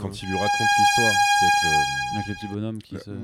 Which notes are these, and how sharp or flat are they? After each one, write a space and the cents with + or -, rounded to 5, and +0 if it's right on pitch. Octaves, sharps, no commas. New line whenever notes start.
G#5 -30